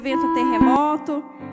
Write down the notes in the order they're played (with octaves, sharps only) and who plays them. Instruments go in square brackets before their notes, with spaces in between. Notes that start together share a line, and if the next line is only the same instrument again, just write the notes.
[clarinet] E4
[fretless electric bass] C4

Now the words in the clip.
vento, um terremoto.